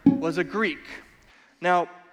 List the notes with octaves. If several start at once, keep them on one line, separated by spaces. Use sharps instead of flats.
C#4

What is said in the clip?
was a Greek. Now,